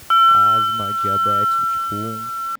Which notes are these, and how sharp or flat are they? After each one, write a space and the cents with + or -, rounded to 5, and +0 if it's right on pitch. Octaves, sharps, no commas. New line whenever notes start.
E6 +40